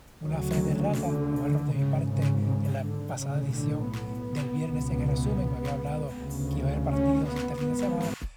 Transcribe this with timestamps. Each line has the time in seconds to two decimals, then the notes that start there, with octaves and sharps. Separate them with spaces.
0.25 D2 C#3 F#3
0.99 D3
1.73 G#1 G#2 C#3
2.10 C#3
2.46 C#3
2.84 D3
3.20 B1 A2 C#3
3.58 D3
3.94 B3
4.68 C#2 B2
6.16 D2 C#3
6.90 C#4
7.27 B3
7.63 G#1 G#2 B3